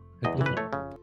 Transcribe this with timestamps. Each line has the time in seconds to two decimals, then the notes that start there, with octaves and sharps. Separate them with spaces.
0.25 E2 D#5
0.41 E3
0.46 B4
0.57 A3 C#5
0.73 C#3